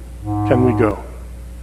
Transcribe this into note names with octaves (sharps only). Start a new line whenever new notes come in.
G#2